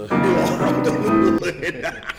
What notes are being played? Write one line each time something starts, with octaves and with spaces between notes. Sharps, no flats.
F2 C#3 F#3 A#3 D#4 D6
C3 D#3 F#3 B3 D4
G2 E3 A3 C4 E4 D#6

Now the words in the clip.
di lorong tuh nungguin.